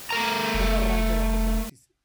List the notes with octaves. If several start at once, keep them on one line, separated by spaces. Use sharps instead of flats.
A3 A#4 A#5
F1